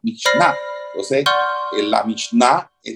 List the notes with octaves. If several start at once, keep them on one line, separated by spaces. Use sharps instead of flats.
C5 D5 B5 F6 A#6 C7
D5 F#5 C6 C#6 F6 G6